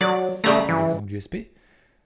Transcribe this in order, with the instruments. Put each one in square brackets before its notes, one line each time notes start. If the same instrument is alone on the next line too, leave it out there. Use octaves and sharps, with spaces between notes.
[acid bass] F#3 [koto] D5
[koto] C#3 G3 A#5 [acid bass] A3
[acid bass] E3